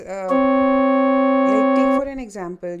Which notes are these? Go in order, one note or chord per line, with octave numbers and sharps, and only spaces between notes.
C4 C#5